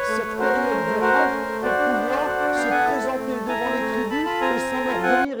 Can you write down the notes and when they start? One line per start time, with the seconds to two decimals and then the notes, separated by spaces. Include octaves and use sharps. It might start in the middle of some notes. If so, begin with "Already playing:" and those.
Already playing: B4 C#5
0.08 A3
0.24 A3
0.39 F#4 A#4 C5
0.55 C#4
0.70 A3
0.86 A3
1.01 F#4 A#4 C5
1.16 C#4
1.31 A3
1.47 A3
1.62 F#4 C5 D5
1.79 D4
1.93 B3
2.09 A4
2.25 F#4
2.40 D4
2.55 B3 F5 G5
2.70 A4 F#5 G#5
2.87 E4
3.02 C4
3.18 A3
3.33 A4
3.48 E4 G#5 A#5
3.64 C4
3.79 A3
3.94 A4
4.10 A4 A5 B5
4.25 F4 A5 B5
4.41 C4 G#5 A#5
4.56 C4
4.72 A4
4.87 F4
5.03 C4 F#5 G#5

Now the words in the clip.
cette période du Hajj pour pouvoir se présenter devant les tribus et s'enorgueillir,